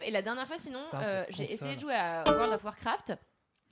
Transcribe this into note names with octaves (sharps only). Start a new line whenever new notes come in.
D4 D#4 A4